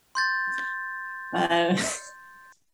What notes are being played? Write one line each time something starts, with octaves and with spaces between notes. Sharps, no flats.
C6 G6 A6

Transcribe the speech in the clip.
Bah,